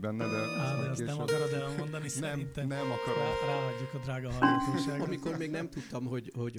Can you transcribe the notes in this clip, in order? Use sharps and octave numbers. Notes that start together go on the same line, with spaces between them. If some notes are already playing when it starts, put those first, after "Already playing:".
D#2 E3 D5 D#6
A#4
A#4 C5
C#4 D4 C6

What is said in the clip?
benne, de... Á, de azt később... nem akarod elmondani szerintem. Nem, nem akarom. Rá, ráhagyjuk a drága hallgatóságot. Amikor még nem tudtam, hogy, hogy